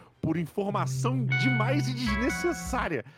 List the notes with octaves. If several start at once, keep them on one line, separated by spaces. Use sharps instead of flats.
C3
C#2 F#5
B1 E4 C#5
F3 F#5
A#1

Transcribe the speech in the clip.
por informação demais e desnecessária.